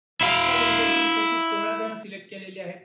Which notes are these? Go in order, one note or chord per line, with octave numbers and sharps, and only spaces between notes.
E4 F5